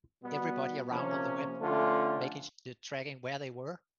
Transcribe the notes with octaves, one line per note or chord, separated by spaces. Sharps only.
B2 G3 B3
C3 F3 A#3 C#4
D3 F3 A3 C#4 F4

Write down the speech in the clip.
everybody around on the web, making the tracking where they were.